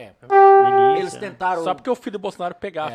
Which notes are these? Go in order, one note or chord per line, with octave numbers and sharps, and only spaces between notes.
G4
G4